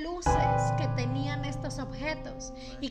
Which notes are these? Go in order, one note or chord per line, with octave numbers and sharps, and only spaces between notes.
A#2 D3 E3 C4 D4 G4 B4 G#5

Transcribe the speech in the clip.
luces que tenían estos objetos y